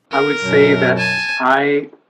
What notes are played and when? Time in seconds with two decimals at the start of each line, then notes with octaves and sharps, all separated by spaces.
0.12 A#4
0.42 F#2 B2 F#3
0.97 G#5 A5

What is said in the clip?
I would say that I